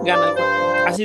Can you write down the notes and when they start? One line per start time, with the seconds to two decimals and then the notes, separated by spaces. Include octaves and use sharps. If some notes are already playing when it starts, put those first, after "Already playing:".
Already playing: G2 F3
0.12 D5
0.37 G2 F3 C5
0.73 C5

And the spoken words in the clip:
gana el juego. Así